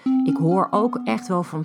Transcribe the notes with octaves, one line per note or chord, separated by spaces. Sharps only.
C4
C#4
C#4
B3